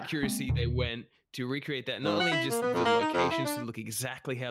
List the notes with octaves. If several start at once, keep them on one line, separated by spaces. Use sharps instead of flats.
G#3 A#3 C4
D#2 A#2 D3 D#3
G#2
F#5
E4
A#3
B3
F2
A#3
D#4
F2
E4
D4